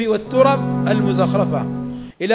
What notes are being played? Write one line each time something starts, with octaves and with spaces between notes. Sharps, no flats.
C#3 F#3 B3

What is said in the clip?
والترب المزخرفة. إلى